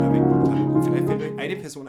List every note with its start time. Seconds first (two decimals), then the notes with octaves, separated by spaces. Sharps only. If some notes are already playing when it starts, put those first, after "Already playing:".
Already playing: C#2 C#3 F3 A#3 C#4
0.10 D#4
0.20 F#3 F#4
0.31 F3 F4
0.42 C#2 C#3 G#3 C#4
0.50 D#4
0.59 C#4
0.67 D#4
0.75 F3 F4
1.07 G#3 G#4